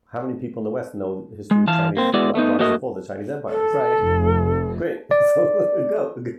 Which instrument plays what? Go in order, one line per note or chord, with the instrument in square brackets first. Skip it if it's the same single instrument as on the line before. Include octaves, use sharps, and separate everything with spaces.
[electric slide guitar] G#3
E3 F5 A5
A#3 C4
G#3 B3 E4 F#4 D5
A3 B3 D#4
A3 A#3 F#4 A#4 D#5
[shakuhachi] A4
[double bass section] F1
[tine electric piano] D5